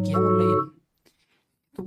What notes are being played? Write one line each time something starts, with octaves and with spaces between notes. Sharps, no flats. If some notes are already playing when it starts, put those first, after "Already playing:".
Already playing: G#2 F#3
F#4 A4